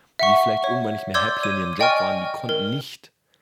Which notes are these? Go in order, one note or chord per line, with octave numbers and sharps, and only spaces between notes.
E5 F#5 C#6
C#5
D5 C6 D6 E6 G6 G#6
C#5 D#7
D5 D#5 G5 G#5 C#6 F6
A#4